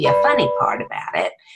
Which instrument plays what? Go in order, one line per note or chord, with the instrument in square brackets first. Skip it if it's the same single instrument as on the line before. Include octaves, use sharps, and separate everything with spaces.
[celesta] B4 D5 B5